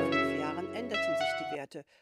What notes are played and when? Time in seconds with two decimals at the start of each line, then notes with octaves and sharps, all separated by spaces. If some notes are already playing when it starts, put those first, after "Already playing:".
Already playing: F#2 C#3 E3 C#5
0.12 E5
0.94 E5
1.21 F#5